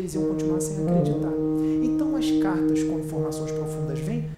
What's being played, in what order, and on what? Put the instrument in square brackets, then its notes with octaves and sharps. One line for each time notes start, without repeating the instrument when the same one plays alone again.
[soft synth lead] D#3
D#3
F3
D3
D#3
D#3